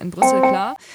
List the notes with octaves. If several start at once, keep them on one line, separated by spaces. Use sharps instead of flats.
C4 G5
G5